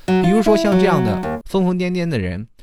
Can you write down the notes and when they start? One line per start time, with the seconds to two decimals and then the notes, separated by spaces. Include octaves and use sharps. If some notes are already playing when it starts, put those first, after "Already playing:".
0.08 F#3
0.24 F4
0.46 E4
0.72 F#3
1.23 D#2